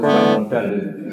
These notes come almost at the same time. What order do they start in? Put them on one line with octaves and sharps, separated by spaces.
D3 A3 B3 E3